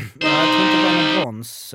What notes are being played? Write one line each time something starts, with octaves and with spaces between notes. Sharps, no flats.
G3 D#4 C5 D#5